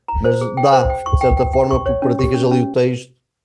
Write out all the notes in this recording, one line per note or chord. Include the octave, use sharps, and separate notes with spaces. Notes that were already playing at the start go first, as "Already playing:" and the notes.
A#5
C5
G#4
G5
C5
G5
C#6
G5
G5
G5
C#6
C#5
C#4
G4
C#4
C#4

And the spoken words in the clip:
mas dá, de certa forma, porque praticas ali o texto